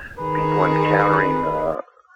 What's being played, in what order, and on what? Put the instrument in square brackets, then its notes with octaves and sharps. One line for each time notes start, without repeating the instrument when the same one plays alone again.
[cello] D#3 G#4 [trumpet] B4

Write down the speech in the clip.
people encountering uh,